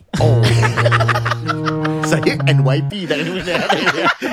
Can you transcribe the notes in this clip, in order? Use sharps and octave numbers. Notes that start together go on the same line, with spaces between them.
A#2
A#2
D#3
C#3